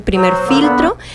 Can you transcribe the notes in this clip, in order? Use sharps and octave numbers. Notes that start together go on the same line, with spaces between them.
F#3 C5
D3 A#3
B3 D4